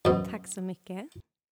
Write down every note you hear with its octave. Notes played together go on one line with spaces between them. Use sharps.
F#2 B2